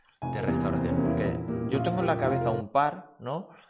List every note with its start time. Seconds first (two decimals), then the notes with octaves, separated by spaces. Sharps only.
0.22 F1 G#5
0.39 A#4
0.47 E2 E3 G3 A#3
0.72 F1 C4
0.89 C#4
0.98 E2 E3 G3 A#3
1.05 E4
1.22 A#1
1.47 A#2 G3 A#3
1.73 A#1 F4
1.97 A#2 G3 A#3 G4
2.23 F1 F4
2.41 A#4